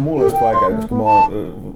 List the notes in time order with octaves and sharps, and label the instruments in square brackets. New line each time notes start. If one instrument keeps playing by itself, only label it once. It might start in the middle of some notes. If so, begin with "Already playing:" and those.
[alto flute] G4
G5
C6
A3
B3
A5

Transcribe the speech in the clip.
mulle just vaikea, koska mä oon